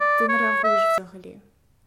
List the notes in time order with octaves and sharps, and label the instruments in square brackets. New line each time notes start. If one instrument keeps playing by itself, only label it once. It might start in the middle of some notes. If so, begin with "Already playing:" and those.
Already playing: [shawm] D5
C#5
E5